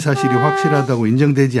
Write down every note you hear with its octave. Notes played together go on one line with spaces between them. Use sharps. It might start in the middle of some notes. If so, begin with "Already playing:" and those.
G4